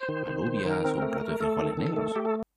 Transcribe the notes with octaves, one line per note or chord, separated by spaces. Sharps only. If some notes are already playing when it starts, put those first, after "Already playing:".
Already playing: C5
D#3
D#3
D#3
D#3 A#4
C4
A3
A3
A3 A4
D#3
D#3
A3
A3 G4
A4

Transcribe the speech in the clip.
alubias o un plato de frijoles negros.